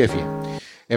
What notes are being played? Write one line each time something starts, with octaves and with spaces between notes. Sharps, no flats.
D#3 G#3 C#4